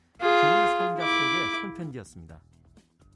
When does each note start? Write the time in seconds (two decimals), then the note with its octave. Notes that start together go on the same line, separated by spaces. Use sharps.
0.21 F4 G#4
0.98 E4 D6